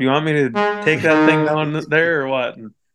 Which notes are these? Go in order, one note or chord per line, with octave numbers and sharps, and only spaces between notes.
G#3
D#3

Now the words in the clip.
You want me to take that thing down there or what?" And